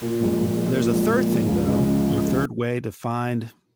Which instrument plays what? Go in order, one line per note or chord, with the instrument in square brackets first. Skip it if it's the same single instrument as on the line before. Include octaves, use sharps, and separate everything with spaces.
[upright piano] A#2
F3 G#3
A#2
F3 G#3
A#2
F3 G#3
A#2
F3 G#3
C#2
C#3 F3 G#3